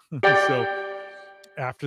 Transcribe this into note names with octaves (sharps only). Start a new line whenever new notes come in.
G4 D5 G5